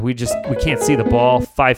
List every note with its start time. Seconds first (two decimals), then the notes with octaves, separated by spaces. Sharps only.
0.26 D#5
0.31 E5
0.44 C#5
0.56 B4
0.69 A#4
0.81 G#4
0.94 G#4
1.06 B3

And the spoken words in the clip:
we just we can't see the ball 5